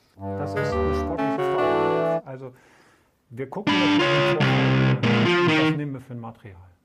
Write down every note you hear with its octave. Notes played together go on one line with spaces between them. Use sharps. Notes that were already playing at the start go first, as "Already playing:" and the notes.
G2
C#3 G#3
D#2 G4
A3 C#4
C#3 F#4
E3 A3 D4
D4 B5
F4 C#5
C2
A#2 G#3
F3
D#3